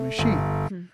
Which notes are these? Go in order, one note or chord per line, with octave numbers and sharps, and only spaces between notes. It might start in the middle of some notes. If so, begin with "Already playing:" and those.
Already playing: A3
G1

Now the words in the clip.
machine.